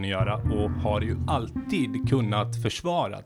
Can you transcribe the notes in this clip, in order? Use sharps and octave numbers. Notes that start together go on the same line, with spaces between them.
A#2
F1 D#2 B2 D4
C4
A#2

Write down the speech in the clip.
att göra och har ju alltid kunnat försvara